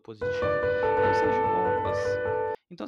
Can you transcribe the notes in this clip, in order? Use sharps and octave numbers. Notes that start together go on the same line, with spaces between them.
B4
D5
B4
A4
B4
A4
A4
A4
B4
B4
D5
B4
A4